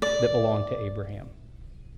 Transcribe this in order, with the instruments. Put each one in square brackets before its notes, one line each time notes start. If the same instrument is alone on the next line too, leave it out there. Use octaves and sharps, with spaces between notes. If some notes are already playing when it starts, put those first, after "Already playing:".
[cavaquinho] D5